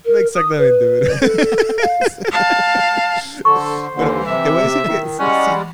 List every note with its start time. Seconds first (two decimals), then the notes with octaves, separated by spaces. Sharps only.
0.05 A#4
0.35 D#6
0.58 B4
1.21 A4
1.81 F5
2.31 F5 A5
3.45 D3 A4 C5 C#6
3.94 D#2 D3 E3
4.26 C3 E5
4.88 D#3 E4
5.19 G3 G#3 C#4 F#5